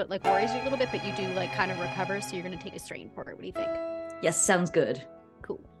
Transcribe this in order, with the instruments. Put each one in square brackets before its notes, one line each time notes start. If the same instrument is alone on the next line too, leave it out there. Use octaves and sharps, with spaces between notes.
[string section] C3 G#5 [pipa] A4 F5 G5
[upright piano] E4 E5